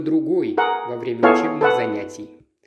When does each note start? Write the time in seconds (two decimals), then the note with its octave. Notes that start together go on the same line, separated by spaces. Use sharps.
0.57 G#4 A#4 F#5
1.23 B3 E4 G#4 A4 C#5 F5
1.61 A4 B4 F#5